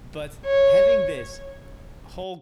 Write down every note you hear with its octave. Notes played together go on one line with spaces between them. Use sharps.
C#5